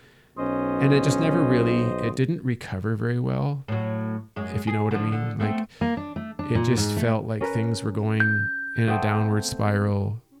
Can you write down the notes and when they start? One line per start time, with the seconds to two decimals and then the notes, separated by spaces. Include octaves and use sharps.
0.37 B1 C#4 C5 D#5
3.68 A2 F#3
4.36 F#2 G#3
4.67 G#4
4.91 D3 F3
5.12 D3
5.40 A3 B3 C4
5.81 A#3
5.97 D4
6.16 A3
6.39 D4
6.55 A#2
6.77 G#2
6.97 A3
7.41 C#4 A#4 B4
8.20 G6
8.88 A3 B3 C4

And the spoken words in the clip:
and it just never really it didn't recover very well if you know what i mean. Like it just felt like things were going in a downward spiral